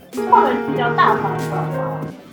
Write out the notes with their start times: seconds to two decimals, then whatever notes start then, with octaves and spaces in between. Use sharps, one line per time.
0.17 A#3 G#4
0.27 F#4
0.34 A#3 G#4
0.50 A#3
0.68 D#3
0.73 G#4
0.84 D#3 A#4
1.01 A#3
1.07 G#4
1.18 D#3
1.29 F#4
1.35 D#3
1.52 D#3 F#4
1.68 C4 C#5
1.74 C5
1.86 D#3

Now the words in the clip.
后面比较大反转吧。